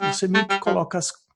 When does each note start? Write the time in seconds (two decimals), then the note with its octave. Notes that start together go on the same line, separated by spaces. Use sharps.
0.01 G3
0.34 A3
0.50 G3
0.66 F3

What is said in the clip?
Você meio que coloca as